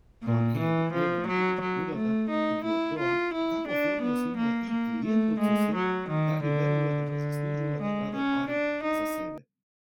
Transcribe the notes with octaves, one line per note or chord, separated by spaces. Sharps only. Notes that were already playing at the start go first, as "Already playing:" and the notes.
A#2
E3
F3
F#3
F#3
A3
D#4
E4
F4
E4
D4
B3
A#3
A#3
A3
G#3
F#3
D#3
D3
D3
G#3
C#4
D4
D#4